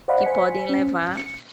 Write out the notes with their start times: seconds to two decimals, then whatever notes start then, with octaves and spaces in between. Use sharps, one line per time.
0.08 C5 D5 D#5 F5 F#5 B5
0.23 C5 G#5 B6 C#7
0.69 C#4
1.17 C#7